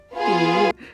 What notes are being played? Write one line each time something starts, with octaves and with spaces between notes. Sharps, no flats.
B3 F4 G#4 F5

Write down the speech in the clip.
ていう